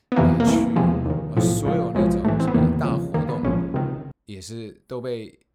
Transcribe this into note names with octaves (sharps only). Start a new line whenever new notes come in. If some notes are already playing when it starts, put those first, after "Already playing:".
B3
F2 C3 E3 A#3
A#3
C2 C3 E3 A3
E2 C3 F3 G#3
D#2 D#3
B1 A2 F3
C#2 C#3 F3
B1 A2 F3 G#3
A1 G#2 E3 A3
C4
B3
E2 C3 D#3 A#3
C#2 C#3 F3
D#2 D#3 A#3
B3
A#1 G#2 F3 C#4
C#2 C3 D#3